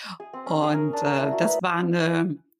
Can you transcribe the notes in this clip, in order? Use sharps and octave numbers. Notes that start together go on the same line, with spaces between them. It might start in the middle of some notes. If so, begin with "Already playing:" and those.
G#4
C4
C#4
G#4
A#4
D4
A#5
E4
F#4
B4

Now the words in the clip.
Und äh, das war eine